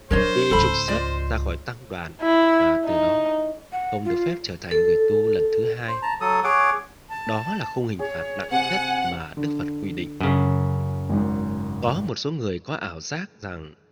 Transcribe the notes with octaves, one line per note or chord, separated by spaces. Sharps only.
F#3 D4 A#4 C5 C#5 D#5
C#2 G#2 A4 B5
F4 D5 D#5
E4
D#4
F#5
F4
A4
C5
A5 A#5
F#3 A4 D#6
G#4 C#5 F#5 D6
A5
G#4 C#5
C3 F#5 G#5
D3
F#2 C#3
G#1 G#2